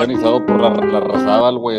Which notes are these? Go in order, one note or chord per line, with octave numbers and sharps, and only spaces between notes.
D#4
G#3
G4
C4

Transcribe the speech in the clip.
organizado por la, la Razábal, güey.